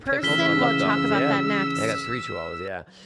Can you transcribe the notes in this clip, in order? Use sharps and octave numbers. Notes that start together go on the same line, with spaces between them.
C#3 E3 A3 E6 F6 B6 G7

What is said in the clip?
Person? I We'll talk dogs, about yeah. that next. Yeah, I got three chihuahuas. Yeah.